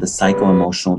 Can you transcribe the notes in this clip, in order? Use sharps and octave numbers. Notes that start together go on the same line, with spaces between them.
C#3 G3 B3 B4